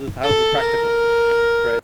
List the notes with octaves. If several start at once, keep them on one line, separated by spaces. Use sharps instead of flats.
A4
A#4